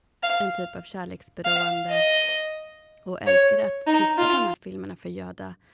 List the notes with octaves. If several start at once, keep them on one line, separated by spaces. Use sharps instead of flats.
F5
F5
D#5
C#5
D#4
F4